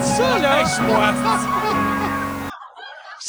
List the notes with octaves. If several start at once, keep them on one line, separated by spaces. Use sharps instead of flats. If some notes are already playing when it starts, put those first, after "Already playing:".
Already playing: C#2 B2 F#3 G#5
G#5
F#5
F#5
F#6
C#2 B2 F#3 D#6
D#6
C#6
C#6
F#1 F#2 C#3 G#3 C#6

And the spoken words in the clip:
Ça, là. Protège-moi. Je